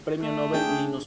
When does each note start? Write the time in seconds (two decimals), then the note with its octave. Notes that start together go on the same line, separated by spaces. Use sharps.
0.20 A3
0.54 D4 G#4 G5